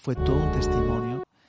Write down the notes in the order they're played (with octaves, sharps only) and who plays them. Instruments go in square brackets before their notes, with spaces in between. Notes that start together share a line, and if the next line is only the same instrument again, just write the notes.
[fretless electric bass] E1 D2 [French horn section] D3 F#3 G#3 [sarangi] F#4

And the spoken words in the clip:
fue todo un testimonio